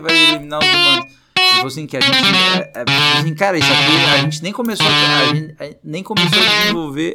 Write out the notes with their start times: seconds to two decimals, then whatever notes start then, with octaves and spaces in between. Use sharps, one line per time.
0.09 E4
0.62 F#4
0.74 F4
1.37 F#4
2.02 C#4
2.13 C4
2.23 G3
2.33 F#3
2.88 C#3
2.97 D3
3.61 C#3
3.70 D3
3.79 C#3
3.87 D3
3.96 C#3
4.05 D3
4.13 C#3
4.80 D#3
4.89 D3
6.17 F3
6.33 G#3
6.40 A3
6.48 G#3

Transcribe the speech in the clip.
vai eliminar os humanos. Ele falou assim que a gente, é, é, assim, cara, isso aqui a gente nem começou a, a gente nem começou a desenvolver